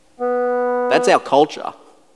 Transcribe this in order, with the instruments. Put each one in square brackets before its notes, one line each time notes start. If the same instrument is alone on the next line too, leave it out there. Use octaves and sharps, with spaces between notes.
[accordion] B3